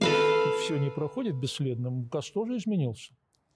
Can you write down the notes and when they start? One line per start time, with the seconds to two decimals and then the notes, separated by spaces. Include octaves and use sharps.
0.01 A4 B4 F5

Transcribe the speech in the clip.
все не проходит бесследно. МКАС тоже изменился.